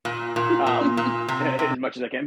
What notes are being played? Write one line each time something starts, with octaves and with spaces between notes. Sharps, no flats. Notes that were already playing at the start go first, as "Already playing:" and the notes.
A#2
A#2
A#2
A#2
C3
C3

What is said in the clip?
Um, as much as I can.